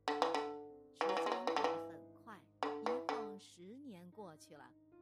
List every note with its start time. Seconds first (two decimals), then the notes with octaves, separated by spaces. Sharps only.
0.08 D3
0.22 E3
0.34 D3
1.01 E3
1.09 F#3
1.17 E3
1.26 G#3
1.32 F#3
1.47 E3
1.56 D3
1.64 E3
2.63 D3
2.86 E3
3.09 D3